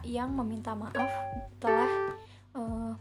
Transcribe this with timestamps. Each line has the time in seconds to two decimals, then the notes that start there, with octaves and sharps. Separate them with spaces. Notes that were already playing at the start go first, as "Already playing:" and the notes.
0.95 C#5 G5
1.67 G4 A4